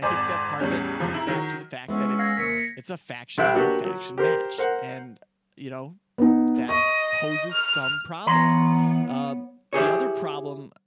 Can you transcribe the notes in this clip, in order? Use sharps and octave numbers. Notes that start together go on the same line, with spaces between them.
G#1 F2 C5 D5 G#5 D6
A1 E2 G3 C#4 G6
F2 C3 F3
E4 A#5
D#3 F#3
G#3 B3 C#4 E4 C#6 E6
F5 G#6 A#6 C7
D#2 C3 A#3 B6 C#7
C2 B4 E5 G5 F#6
F#3 A#3 D4 F#4 G4 B4
F#3
G4 A#4 C5
A#4 C5 F#5
B3 D#4
D#5 C#6
F6
E3 B3 C#5 A#5 C6
E4 G4 G#4 C#5